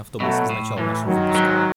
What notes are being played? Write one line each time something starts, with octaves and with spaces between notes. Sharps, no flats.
B2 F#3 A3
A2
A2 E3
F#2 D#3 F#3
G#2